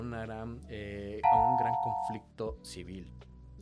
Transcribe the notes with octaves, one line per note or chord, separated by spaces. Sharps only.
F5 F#5 A5 A#5